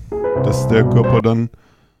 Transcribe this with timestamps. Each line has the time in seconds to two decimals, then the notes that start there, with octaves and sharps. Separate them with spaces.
0.12 G#4
0.24 B4
0.35 C2 C5
0.70 B2 G3
1.04 C5